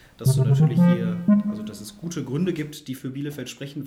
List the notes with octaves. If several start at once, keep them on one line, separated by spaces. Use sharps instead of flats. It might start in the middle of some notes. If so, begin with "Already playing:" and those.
C3
C3
C#3
D#3
F3
G#3